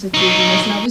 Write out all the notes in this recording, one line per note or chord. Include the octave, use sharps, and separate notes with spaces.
F#3 D#4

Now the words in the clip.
sig till Slavoj